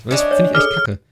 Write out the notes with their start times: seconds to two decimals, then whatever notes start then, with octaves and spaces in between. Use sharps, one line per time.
0.11 C#4 D4 D#5
0.31 C#5
0.55 G#4 A4 F6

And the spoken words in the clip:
Das finde ich echt kacke.